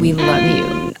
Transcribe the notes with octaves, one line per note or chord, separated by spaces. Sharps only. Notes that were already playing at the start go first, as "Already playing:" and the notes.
F4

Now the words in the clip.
We Love You.